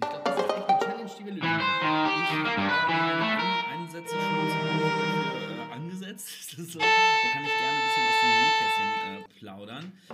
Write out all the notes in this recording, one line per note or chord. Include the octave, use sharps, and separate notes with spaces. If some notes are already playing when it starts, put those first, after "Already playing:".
D4
C#3 D5 F5
G#4 C5
D#5
G5
A#4
E3
C5
D#3
G4
D#3
A#3
G2
B4
E3
A3
A#4
D#3 E3 G3 A#4
A4
A4